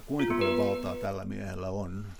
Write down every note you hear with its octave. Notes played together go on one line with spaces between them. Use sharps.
F4
B3
B4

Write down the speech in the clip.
Kuinka paljon valtaa tällä miehellä on?